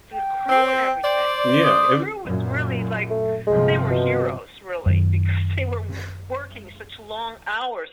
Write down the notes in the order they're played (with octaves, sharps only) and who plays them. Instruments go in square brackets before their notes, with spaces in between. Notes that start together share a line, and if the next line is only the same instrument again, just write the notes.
[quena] G5
[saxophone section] C4
C5 D5
[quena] D#6
[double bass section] F#2 A#2
[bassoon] A3
[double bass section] G1 C3 F3 [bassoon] G#3
[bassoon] B2
[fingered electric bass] F#2 D#3